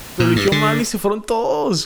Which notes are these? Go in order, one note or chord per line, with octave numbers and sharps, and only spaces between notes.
A#2
G2
D3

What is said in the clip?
Pero eligió mal y se fueron todos.